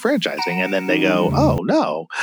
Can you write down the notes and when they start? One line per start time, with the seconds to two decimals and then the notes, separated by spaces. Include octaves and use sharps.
0.37 F#5 A#5 C#7 D7 E7
0.88 E3 G3 D#4
1.08 D4
1.28 E2 C#3 G3 A3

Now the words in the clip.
franchising? And then they go, Oh, no.